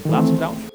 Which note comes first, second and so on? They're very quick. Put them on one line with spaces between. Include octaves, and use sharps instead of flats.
D#3 E3 A3 C4